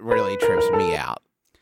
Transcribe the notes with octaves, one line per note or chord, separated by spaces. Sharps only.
B4
A#4
A#4
A4